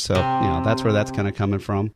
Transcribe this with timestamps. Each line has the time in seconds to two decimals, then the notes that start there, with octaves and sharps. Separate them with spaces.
0.15 C3